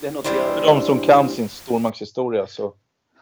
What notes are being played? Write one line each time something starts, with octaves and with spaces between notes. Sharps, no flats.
E3 G3 G#3 D4 E4 C5